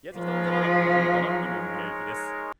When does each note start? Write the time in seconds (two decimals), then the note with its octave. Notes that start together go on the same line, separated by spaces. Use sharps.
0.16 F3 G#3 D#4 A#4 C#5